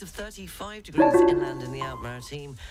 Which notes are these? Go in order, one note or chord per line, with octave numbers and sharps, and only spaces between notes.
D#4 E4 C#5 D5 A5
F4 F#4
C6